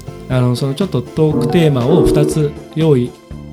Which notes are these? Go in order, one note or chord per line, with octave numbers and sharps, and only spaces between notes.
B2 D3 A#3
F#5
A#3 D#4 E4 F#4 G4 A4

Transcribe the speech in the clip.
あのそのちょっとトークテーマを2つ用意